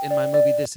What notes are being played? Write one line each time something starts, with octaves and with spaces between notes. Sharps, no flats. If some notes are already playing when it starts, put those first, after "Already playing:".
Already playing: G5
D5
D5